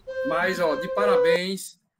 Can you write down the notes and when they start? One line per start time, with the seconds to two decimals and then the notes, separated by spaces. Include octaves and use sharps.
0.07 C5
0.96 B4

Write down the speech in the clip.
mas, ó, de parabéns.